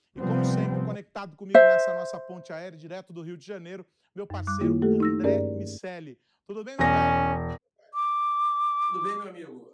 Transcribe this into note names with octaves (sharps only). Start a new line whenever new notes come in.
C3 F3 G3 B3 C4
C5 E5
F#2
G3 D6 F#6
D#3 A#3 E4 F4
A3 G4 A4
D#4 E6 A#6
G2 C#4 G4 G#4 A#4 D5
E1 C#4 A#6
D6